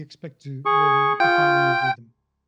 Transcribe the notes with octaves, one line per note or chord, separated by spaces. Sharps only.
G#4 C#6
F4 G5